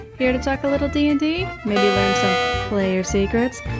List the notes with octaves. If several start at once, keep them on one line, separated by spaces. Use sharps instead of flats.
B3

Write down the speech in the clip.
Here to talk a little D&D, maybe learn some player secrets.